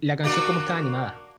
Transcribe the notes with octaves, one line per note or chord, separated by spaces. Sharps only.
A#3 D4 F#4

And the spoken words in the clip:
la canción como estaba animada.